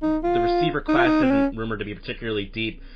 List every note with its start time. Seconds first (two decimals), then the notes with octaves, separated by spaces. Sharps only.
0.02 D#4
0.24 F4
0.89 D#4
0.97 F4
1.06 D#4
1.23 C4
1.31 C#4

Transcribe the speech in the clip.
The receiver class isn't rumored to be particularly deep.